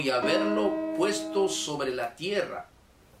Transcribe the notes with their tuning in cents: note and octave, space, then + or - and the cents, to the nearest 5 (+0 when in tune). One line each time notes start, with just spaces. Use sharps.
G#3 -15 D#4 +40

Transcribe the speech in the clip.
y haberlo puesto sobre la tierra.